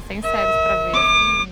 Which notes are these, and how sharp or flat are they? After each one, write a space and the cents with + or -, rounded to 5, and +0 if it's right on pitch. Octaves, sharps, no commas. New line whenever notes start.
A#4 +0 E5 -35
C#5 +0 D6 +35